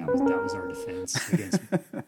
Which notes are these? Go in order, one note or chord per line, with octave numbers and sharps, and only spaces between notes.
B4
C4
C#4
A#4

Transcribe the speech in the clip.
that was that was our defense against